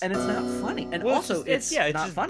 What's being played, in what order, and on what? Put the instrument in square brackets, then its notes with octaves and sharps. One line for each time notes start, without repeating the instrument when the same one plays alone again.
[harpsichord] F#2 B2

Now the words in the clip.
and it's not funny, and Well, also it's, yeah, it's not just funny.